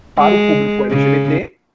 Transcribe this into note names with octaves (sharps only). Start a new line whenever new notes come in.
G#3
C#3